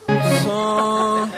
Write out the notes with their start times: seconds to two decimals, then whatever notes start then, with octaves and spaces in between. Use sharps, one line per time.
0.08 C#3 G#3 G#4
0.20 F3 D#5
0.31 C#4 C#5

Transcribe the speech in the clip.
så